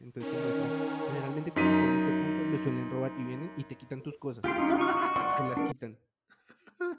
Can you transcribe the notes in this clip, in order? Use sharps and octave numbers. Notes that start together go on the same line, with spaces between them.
D#3 C#4 A#4
F#2 D#4 B6 D#7
F4 G4 G5 C6
C#4 D#4 F4
D#4 F4 C#6 F6
F#4
D5 F#5 C6 C#6
D4 A#4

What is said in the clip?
Entonces te muestran, generalmente cuando están en este punto, lo suelen robar y vienen y te quitan tus cosas. Te las quitan.